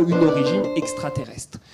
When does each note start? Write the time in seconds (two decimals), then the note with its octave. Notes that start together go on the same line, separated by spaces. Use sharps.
0.11 B2 B3 D4 C5
0.28 D5
0.46 C5
0.64 C5
0.82 C5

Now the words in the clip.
une origine extraterrestre.